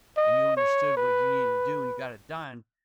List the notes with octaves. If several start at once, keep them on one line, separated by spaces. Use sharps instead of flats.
D#5
C#5
B4